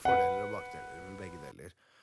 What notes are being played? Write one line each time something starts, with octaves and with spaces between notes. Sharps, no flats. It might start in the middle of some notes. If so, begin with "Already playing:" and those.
B4 F#5